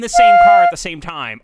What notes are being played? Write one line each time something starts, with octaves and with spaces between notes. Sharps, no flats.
F5